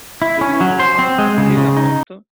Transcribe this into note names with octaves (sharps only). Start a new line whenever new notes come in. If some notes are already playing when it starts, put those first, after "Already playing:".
E4
C#4
F#3
C5
C4
G#3
C#3
C#3
D#4